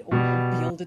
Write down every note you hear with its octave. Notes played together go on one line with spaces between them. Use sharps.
B2 G3